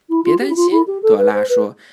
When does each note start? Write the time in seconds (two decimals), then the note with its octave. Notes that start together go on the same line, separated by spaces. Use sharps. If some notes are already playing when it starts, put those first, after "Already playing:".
0.10 E4
0.25 F4
0.41 G4
0.50 E4
0.56 F4
0.71 E4
0.87 G4
1.03 A4
1.18 B4
1.34 C5
1.49 B4